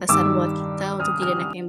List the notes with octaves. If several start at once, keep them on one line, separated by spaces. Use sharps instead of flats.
G2 D#3 G3 D6 E6
D#6 F6
D#6 F6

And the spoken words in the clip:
pesan buat kita untuk jadi anak yang